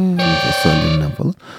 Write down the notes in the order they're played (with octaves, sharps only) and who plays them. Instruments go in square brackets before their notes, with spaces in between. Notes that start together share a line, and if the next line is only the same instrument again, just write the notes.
[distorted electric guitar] C#5 D5 [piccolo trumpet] G5